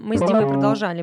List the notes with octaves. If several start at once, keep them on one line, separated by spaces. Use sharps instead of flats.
G2
F3
G3
A3
C#3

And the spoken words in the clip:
Мы с Димой продолжали